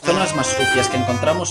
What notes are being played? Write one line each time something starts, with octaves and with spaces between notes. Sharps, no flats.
D3
D#4
C5
C4
G5
G4
F4
B3
A#4